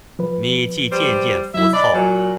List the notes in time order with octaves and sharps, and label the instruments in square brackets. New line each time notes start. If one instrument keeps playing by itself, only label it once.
[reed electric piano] F3 B4
[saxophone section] G3 C5
[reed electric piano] F#3 E4 [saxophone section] E5
[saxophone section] D5 [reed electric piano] D#5 B5
[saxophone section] A#2 F#3 [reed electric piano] G#5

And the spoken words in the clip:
米季渐渐浮凑，